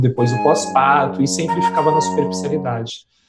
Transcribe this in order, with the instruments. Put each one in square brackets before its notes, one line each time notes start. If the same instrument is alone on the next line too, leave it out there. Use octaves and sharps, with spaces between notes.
[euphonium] G#2 [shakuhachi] G#5
[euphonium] F#2
[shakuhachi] A#5
A#5
A#5
[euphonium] F#2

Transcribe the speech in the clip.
depois do pós-parto, e sempre ficava na superficialidade.